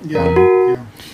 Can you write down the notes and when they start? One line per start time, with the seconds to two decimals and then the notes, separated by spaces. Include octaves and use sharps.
0.15 A#4
0.26 A#4
0.36 F#4